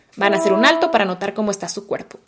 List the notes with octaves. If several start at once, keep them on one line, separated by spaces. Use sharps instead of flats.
E4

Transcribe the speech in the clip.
Van a hacer un alto para notar cómo está su cuerpo.